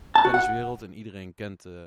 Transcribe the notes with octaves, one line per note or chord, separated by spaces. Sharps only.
A5
F#4
F#5